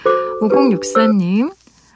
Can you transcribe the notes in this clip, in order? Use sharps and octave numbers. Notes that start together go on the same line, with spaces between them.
F#4 A4 C5 D6
D4 G4 B4
C5 E6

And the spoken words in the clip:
5064님,